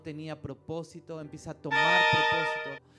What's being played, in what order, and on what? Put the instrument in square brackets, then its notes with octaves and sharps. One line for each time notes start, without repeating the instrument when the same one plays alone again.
[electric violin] A#4 D#5 [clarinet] A5